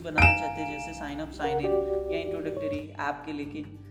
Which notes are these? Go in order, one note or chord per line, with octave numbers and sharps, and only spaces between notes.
F5 G#5 A#5 D7 E7
A#4 F#5
F#4 G4 D5
C#5